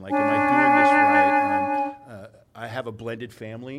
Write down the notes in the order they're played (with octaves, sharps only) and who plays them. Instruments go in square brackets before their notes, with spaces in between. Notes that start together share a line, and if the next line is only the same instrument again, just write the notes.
[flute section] C#4 D4 C#5 G#5